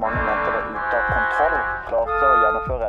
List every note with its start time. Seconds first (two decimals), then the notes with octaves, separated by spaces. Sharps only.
0.02 D3 E3 G3 A3 A#3 C4
0.74 E4 F#4 G4 C5 F#5 G#5
2.06 A4 F5 D#6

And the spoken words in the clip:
mange mente var ute av kontroll, klarte å gjennomføre